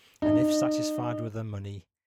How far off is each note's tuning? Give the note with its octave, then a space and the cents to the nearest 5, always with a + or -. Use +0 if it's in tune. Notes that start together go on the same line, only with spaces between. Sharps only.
D#4 -30